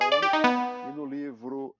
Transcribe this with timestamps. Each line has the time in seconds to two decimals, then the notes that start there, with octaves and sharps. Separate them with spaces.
0.01 G#4
0.12 D5
0.22 G4
0.33 D#4
0.44 B3